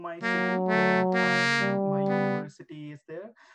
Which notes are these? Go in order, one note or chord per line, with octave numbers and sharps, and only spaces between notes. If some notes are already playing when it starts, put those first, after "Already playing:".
F#3 A#3
A3
A#3
G3
B3